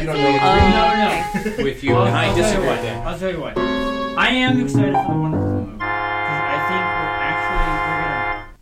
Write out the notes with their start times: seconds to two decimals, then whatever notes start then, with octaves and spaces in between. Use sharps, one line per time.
0.13 G#4
1.87 A#2 B4
3.56 C3 G3 A3 F#4 C#5
4.47 C#3
4.74 C#3
4.94 G5
5.08 D#3
5.33 G1
5.80 G#2 F4 C6 A6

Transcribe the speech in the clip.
You don't know respectfully what- Um, no, no. with you, I'll, and I I'll tell you disagree what. with Dan. I'll tell you what. I am excited for the Wonder Woman movie because I think we're actually they're gonna